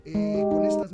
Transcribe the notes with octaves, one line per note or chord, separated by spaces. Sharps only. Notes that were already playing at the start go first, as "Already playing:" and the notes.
G#3
G4
D#4